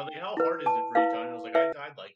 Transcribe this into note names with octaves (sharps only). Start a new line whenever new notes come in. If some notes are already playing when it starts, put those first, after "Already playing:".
Already playing: G5
E4 B4
A5
E4 B4 F5
E4 B4 E5